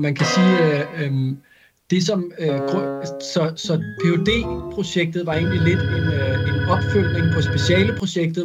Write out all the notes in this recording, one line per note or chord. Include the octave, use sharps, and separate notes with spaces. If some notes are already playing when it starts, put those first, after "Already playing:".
C#3 B3 C5 C#5 D#5 B5
C#3
G#3
A2 G#6
G4 C#6 D#6
G3 G4 G#4
C2 A2 B4 D#6 E6
D2 B3 F4 E5 A5 C6
F2 G#2 C#3 B4 G#6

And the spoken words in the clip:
man kan sige, øh, øh, det som, øh, så, så PhD projektet var egentlig lidt en, øh, en opfølgning på specialeprojektet,